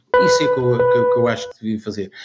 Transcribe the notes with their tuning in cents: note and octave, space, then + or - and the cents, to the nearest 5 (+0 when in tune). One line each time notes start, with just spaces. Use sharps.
B4 +10
B4 +0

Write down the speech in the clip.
isso é que eu, que, que eu, acho que devia fazer.